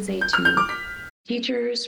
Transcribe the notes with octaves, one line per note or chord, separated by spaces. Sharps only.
G6
F6
G6
D6
B6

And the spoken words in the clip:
say to teachers,